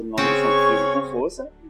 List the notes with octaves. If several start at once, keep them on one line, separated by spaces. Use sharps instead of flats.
C#3 C4 C#4 F#4 G#4 C#5 C#6